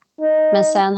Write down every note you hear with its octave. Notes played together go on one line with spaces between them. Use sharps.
D#4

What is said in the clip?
men sen